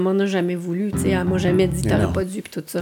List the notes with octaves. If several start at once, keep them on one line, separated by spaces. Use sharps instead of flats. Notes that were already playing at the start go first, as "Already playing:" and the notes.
C2 F2 C3
G1 E2 G2
B1 A2 D3 D#3
C#2
C2 F2